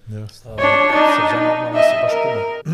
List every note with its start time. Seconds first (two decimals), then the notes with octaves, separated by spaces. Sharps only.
0.59 D4 C#5
0.91 D4 D#4
1.39 D#4
1.73 D#5 E5
2.09 A#4